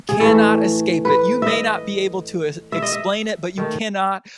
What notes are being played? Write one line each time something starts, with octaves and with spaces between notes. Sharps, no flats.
G#4
A2 E3 A3 A4
B4
D#5 E5
E5
D#5
E5
D#3 A3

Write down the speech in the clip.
cannot escape it. You may not be able to explain it, but you cannot